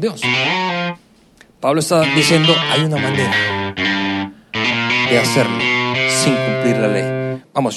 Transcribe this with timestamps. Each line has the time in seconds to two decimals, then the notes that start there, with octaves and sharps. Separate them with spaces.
0.24 B2
0.34 C3
0.51 F#3
0.69 F3
2.03 C#3
2.17 D3
2.30 D#3
2.43 E3
2.62 D3
2.97 G#2
3.14 G2
3.32 G#2
3.49 G2
3.78 F#2
3.85 G2
4.55 A2
4.64 B2
4.72 A#2
4.90 B2
5.07 C3
5.25 A#2
5.60 B2
5.94 C3